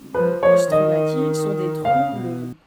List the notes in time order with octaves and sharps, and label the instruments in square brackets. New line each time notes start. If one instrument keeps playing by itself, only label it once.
[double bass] F3 [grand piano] B4
[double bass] F3 [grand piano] C#5
[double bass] D#3 [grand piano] D#5
[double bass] C#3 [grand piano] F5
[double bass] B2